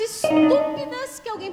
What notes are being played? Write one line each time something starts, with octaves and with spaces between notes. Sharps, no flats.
D#5
D#4
D#5
D4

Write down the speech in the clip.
estúpidas que alguém